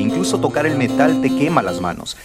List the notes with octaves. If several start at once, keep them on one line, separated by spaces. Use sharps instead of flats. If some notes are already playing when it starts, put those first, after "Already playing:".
Already playing: C3
A3 A#3
A#2
A#2
A#3
C3 C4
C3 A#3 D4
C4
C3 A#3 D4
F3 C4
F3 A#3
F3 C4